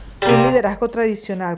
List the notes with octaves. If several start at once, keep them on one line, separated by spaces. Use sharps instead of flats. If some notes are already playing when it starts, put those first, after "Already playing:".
C3 G3 A#3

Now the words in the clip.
de un liderazgo tradicional.